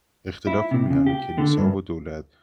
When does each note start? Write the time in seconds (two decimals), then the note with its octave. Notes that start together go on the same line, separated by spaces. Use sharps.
0.47 E4
0.71 C3
0.90 C#3
1.06 G4
1.38 D3
1.58 G2